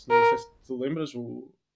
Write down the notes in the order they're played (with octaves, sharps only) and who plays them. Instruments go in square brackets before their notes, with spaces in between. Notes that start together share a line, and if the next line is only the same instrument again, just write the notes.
[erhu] A#4